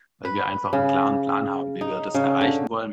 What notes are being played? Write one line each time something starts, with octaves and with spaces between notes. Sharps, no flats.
B4
C#3
D#4
C#3
D3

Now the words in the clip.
weil wir einfach einen klaren Plan haben, wie wir das erreichen wollen.